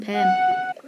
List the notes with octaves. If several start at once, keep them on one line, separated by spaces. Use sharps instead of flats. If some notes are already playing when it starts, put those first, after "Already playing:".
F#5